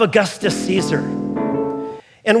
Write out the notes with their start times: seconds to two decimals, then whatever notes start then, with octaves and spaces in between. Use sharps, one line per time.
0.42 E1
0.78 D3
1.36 C#3 A3 D4 E4
1.54 A4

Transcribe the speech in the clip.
Augustus Caesar. And